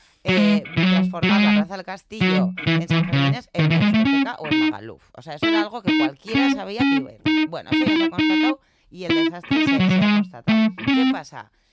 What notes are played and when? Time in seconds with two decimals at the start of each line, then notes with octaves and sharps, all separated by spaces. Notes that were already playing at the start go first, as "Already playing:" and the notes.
0.29 F#3
0.37 G#3
0.77 E3
0.83 F#3
1.23 F#3
1.29 G#3
2.21 F#3
2.67 E3
2.90 E3
3.13 C#3
3.59 D#3
3.70 E3
3.81 G#3
3.94 A3
4.05 C#4
4.51 D#4
5.43 E4
5.88 D#4
6.35 C#4
6.80 C#4
7.26 D#4
7.72 D#4
7.88 D#4
7.96 E4
8.19 D#4
9.10 E4
9.51 C#4
9.56 D#4
9.67 C#4
9.79 F#3
9.90 F#3
10.02 G#3
10.49 A3
10.87 C#4
10.94 C4